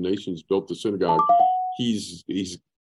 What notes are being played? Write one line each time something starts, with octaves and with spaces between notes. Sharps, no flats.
A5
D6
F5
F#5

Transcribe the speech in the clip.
nation. He's built the synagogue. He's he's